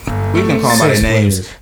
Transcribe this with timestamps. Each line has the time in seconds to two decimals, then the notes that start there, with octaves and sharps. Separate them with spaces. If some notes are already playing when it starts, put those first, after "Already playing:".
0.07 G1
0.35 A3
0.70 A6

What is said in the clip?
we can call them by Six their names, players.